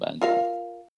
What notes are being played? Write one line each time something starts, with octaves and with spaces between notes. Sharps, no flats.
F4 A#4 F5